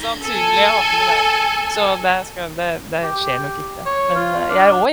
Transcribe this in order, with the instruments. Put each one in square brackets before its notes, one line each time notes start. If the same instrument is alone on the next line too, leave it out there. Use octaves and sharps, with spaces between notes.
[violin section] A4 G#5
[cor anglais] G4
C#5
F4
D4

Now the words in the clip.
sannsynlig å havne der. Så det, skal, det, det skjer nok ikke. Men eh, jeg er òg